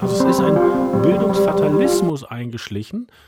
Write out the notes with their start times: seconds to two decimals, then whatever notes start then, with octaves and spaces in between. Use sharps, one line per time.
0.02 G3
0.20 C4
0.38 G3
0.56 F4
0.75 C4
0.93 G3
1.12 G3
1.30 G3
1.49 G3
1.66 G3
1.85 F4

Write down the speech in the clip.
Also es ist ein Bildungsfatalismus eingeschlichen,